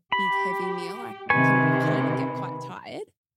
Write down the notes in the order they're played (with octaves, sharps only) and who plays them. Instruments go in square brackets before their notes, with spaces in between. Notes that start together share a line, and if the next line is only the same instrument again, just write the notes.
[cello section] G4 [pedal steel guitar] B5
[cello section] C3 D#3 [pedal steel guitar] B4 G#5 C#6